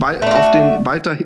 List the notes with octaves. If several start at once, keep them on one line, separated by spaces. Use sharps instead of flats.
A3 D4 F4 F#4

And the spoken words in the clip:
auf den weiter